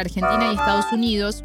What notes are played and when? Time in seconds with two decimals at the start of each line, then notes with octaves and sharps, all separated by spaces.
0.22 B3 F#4 D5 E5 D#6 F6
0.57 D4 A5 D#6 F6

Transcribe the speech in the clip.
Argentina y Estados Unidos